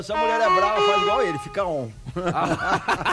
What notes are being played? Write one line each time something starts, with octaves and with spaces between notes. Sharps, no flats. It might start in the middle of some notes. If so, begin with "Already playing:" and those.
D#4
F#4
G#4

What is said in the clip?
Se a mulher é brava, faz igual ele, fica on.